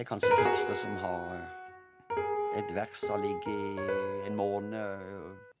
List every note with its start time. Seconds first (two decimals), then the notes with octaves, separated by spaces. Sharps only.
0.23 B4
0.31 A#4
0.38 G#4
0.45 F#4
2.10 A#4
2.17 G#4
3.03 G#4
3.46 A#4
3.77 C#5
3.88 B4